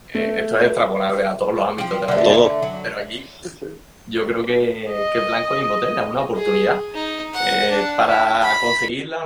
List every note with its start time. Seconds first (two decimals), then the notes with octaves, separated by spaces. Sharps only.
0.15 A3
1.78 F3 G4
2.08 D3 A3
2.62 F#3
4.91 D#5
6.35 G#4
6.94 D#4
7.34 F#5
7.70 D4
8.08 E4
8.41 B5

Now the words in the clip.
Eh, esto es extrapolable a todos los ámbitos de la vida. Todo. Pero aquí yo creo que, que blanco y en botella, una oportunidad. Eh, para conseguirla